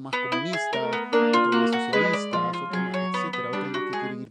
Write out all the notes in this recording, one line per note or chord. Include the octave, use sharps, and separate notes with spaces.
B3
E4
G#4
A3 A#4
B3
A#3 D4
F4
A#3 F#4
F#4
G#3 B4
D5
F3 F4
F4
F#3 G#4
C#5
B3
B3
G3 D4
F#4
G#3 G#4